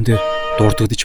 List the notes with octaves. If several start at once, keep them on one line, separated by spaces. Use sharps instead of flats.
A#4 D#5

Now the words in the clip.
дээр дурддагдж